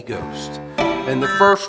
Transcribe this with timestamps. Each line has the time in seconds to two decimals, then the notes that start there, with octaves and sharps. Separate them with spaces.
0.10 D2
0.78 G3 D4 E4
1.22 E6 G6 A6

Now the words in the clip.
Ghost. And the first